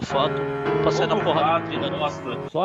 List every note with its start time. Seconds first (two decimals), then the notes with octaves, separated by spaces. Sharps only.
0.10 D#2 C#3 G#3 C#4 G#4
0.65 D#2 D#3 A3 E4 G#4
1.20 B1 A2 E3
1.75 F#2 D#3 F#3 C#4
2.31 C#3 F#3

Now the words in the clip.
Fato, tudo pra sair na porrada Fato, nossa. Só